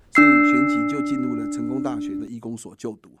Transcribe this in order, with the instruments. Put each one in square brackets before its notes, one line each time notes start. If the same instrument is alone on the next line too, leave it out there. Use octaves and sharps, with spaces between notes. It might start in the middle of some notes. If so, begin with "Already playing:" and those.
[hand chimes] D4 E6 C7